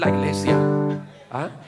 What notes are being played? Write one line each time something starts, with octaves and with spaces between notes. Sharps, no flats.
G2
D3 G3 D4